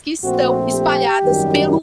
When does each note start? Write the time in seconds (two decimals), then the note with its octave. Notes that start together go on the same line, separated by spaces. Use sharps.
0.22 A#1 A#2 F3 A3 C4 F#4
0.72 G4
1.24 G#1 F#2 D#3 G3